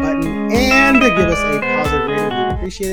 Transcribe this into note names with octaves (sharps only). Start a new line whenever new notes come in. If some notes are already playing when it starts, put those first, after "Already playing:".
Already playing: C#4 D#5
G#3
E4 E5
E5
D#5
G#3
D5
B3 C5
A4
G#3 G#4
F#4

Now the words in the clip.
button and give us a positive rating. We would appreciate